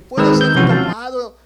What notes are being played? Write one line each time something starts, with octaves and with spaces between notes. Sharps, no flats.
D#3 G#3 C4 B4 E6
G6
C3 E3 F3 C4 C#4 F#4
F5 A5